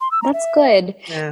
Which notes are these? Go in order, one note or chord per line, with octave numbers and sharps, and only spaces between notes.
C6
E6
A#5
E5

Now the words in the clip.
That's good. Yeah.